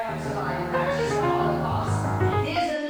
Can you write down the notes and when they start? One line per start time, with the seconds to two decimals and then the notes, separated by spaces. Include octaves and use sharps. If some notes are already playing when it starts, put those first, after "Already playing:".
0.08 D#2
0.25 C#3
0.42 D#2
0.58 F3
0.74 D#2 C5
0.86 C#5
0.90 D#2
0.99 A#4
1.06 C#3 G#4
1.23 C#3 F4
1.39 D#2
1.55 D#2
1.71 G#1
1.87 G#1
2.04 F#2
2.20 G#1 F#4
2.32 G#4
2.36 G#1
2.56 F5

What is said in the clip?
I'm a survivor. Not just the Holocaust. There's a